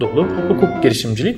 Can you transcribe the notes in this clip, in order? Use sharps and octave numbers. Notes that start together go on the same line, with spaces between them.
A4
F#2
F3
B2
F5
E4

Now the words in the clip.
dolu, hukuk girişimciliği